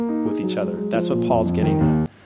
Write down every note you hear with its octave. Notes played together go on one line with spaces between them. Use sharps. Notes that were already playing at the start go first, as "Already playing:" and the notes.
Already playing: A#3
D#4
G#4
F#3
G#3
G#3
F3
A#2
F2
F2
D#3
D#2